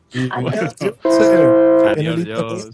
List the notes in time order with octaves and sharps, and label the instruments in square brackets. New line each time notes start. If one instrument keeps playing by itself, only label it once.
[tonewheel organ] E4 C5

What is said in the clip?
Y Adiós. Adiós, el Dios.